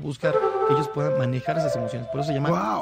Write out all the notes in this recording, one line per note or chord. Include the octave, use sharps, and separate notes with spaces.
C5
A4
G4
G4
A4
C5
F5
E5
D5
C5
E5
F5
E5